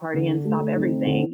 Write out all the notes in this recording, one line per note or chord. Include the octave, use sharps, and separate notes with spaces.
D3
A3
C4 D#4
D3